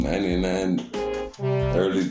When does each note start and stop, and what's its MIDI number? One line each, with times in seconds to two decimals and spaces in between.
0.92 1.23 39
0.92 1.23 60
0.92 1.23 68
1.40 1.81 48
1.40 1.80 55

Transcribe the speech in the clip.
99, early